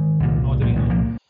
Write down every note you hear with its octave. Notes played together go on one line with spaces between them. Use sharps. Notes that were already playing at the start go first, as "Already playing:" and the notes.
Already playing: D#3 G#3
C2 A#2
C2 A#2 F3
D#3 G#3
F3 A#3